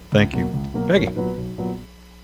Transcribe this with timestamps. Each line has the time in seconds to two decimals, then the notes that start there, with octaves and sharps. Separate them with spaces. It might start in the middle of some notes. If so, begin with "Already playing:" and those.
0.12 C#2
0.33 B2 F#3 A#3
0.53 C#2
0.74 B2 F#3 A#3
0.95 B1 A#4 C#5
1.16 A#2 F#3 B3 B4
1.37 B1
1.58 A#2 F#3 B3